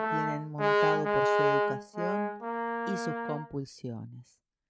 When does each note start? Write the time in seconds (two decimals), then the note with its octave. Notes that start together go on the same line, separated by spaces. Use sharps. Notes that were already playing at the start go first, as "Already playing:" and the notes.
Already playing: A3
0.59 G#3
1.05 G#3
1.96 G#3
2.42 A#3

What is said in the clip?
tienen montado por su educación y sus compulsiones.